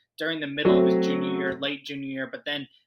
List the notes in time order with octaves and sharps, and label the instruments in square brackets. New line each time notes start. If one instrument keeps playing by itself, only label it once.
[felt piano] F#3 A3 C4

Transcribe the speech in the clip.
during the middle of his junior year, late junior year, but then